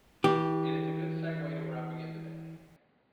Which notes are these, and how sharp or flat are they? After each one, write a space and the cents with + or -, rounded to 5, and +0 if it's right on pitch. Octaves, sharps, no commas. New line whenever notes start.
E3 -30 G4 +0